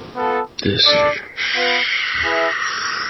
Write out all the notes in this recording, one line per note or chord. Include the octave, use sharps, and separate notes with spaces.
B3 F4 A4
D4 A4 D5
B3 F4 B4
E4 G#4 B4 E5